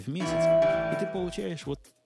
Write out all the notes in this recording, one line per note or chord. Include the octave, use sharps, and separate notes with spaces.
E2 E3 G3 E4
A2 E3 G3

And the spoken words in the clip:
в месяц, и ты получаешь вот,